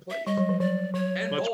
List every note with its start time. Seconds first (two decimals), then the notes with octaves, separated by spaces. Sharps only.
0.10 E5
0.27 G3 D#5
0.37 F#3
0.49 F3
0.60 F#3 D5
0.94 F#3 C#5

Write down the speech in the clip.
plays. And well, that's